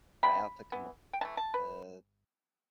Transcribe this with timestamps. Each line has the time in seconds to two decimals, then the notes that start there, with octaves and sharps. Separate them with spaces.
0.23 C3 G3 B3 B5
0.72 E3 B3
1.13 G5
1.21 E3 A5
1.25 A3
1.37 A5
1.54 B4